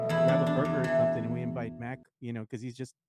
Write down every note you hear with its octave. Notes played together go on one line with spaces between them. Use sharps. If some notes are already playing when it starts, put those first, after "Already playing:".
Already playing: B2 A3
E2 E4
D4
D4
E2
E3